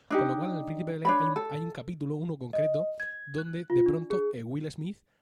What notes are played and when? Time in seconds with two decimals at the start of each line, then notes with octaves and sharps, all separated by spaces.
0.10 D4 D#4 G4
1.05 D4 C#5 B5
1.36 A4
2.53 D#5
3.00 G#6
3.38 F#6
3.70 F4
3.86 D4
4.10 G#4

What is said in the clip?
Con lo cual, en El Príncipe de Air hay un, hay un capítulo, uno concreto, donde de pronto eh, Will Smith